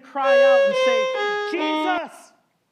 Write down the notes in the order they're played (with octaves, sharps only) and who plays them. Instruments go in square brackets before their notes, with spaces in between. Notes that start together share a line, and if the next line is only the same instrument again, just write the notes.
[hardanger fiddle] C#5
C5
G#4
D#4